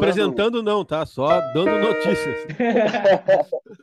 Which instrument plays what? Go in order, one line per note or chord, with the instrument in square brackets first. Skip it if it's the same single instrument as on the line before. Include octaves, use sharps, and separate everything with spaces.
[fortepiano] E5
[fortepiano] D#4 [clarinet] A#4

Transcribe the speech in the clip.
Representando não, tá? Só dando notícias.